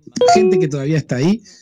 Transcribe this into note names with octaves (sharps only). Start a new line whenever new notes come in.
B4
F5
F#4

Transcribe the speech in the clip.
gente que todavía está ahí,